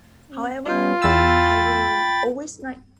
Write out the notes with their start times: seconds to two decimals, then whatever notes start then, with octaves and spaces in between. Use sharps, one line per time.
0.66 G3 B3 C#4 F4
1.02 E2 G5 B5 E6 A6